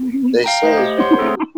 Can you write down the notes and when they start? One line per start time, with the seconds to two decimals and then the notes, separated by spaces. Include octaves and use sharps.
0.44 F5 G5 A#5
0.63 A3 C5 D#5
0.78 G4
0.97 C5 C#5 F#5 C6
1.19 A3 C4 G#4 A4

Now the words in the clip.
They say,